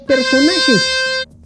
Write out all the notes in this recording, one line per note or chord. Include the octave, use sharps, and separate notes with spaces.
C5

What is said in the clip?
personajes.